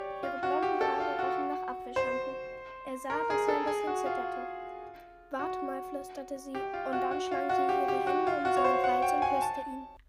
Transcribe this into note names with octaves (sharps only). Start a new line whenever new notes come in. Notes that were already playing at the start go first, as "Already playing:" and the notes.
Already playing: G4 C#5 D5
F4
F#4
G4
A4
F4
F#4
C5
A#4
G#4
A4
G#4
F#4
F4
F#4
G4
F4
F#4
F#4
F4
F#4
G4
G4
F#4
F4
F#4
C#5
C5
F#5
G5
G#5
A5